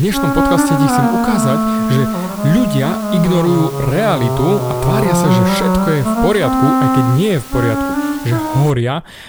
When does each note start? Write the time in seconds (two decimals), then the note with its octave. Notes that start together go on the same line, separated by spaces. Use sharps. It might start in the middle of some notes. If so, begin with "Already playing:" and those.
0.12 C#4
0.34 C#4
0.57 D4
0.67 C#4
0.79 C#4
0.89 B3
1.02 A#3
1.12 A#3
1.24 B3
1.35 A3
2.14 F3
2.20 F#3
2.28 G3
2.36 G#3
2.80 A3
3.02 G#3
3.25 E3
3.47 C#3
3.70 C#3
3.92 D3
4.15 C3
4.36 C#3
4.59 B2
4.81 C3
5.03 F3
5.26 F#3
5.49 G3
5.63 F#3
5.79 G3
6.05 A3
6.16 A#3
6.38 C4
7.50 C#4
7.72 C#4
7.95 D4
8.31 E4
8.40 D#4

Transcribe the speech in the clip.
dnešnom podcaste ti chcem ukázať, že ľudia ignorujú realitu a tvária sa, že všetko je v poriadku, aj keď nie je v poriadku. Že horia